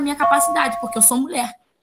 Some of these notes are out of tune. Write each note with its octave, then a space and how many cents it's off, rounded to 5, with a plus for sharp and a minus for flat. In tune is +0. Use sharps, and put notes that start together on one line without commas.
F5 -25 C#6 +0